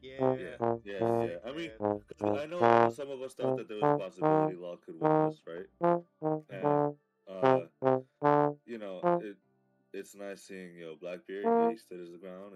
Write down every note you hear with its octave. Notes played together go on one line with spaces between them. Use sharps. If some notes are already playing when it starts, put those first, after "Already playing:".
C3
A#2
A#2
G#2
G#2
A#2
C3
D3
D#3
D#3
F3
D#3
D3
C3
C3
D3
F3
A#3